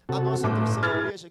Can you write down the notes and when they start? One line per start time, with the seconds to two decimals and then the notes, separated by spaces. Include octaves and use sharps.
0.09 C3 F#4 A4
0.43 G1 A2 D6
0.83 E4 G#4 B4 F6 G#6 A6